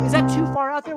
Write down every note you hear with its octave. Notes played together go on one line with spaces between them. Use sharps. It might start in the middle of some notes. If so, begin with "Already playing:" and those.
Already playing: C2
C4